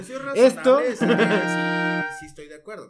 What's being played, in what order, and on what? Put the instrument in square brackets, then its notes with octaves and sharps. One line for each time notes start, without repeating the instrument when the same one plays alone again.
[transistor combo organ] F3 D#4 [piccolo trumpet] A#4 [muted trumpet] G5